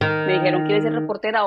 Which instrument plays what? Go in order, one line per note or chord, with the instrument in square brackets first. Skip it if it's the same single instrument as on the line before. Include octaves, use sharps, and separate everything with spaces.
[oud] D#3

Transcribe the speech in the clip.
Me dijeron, ¿quieres ser reportera?